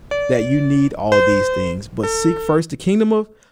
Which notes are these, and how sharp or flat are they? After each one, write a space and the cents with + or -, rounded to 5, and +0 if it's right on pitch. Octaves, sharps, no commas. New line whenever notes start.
D5 -30
C5 -30
A4 +30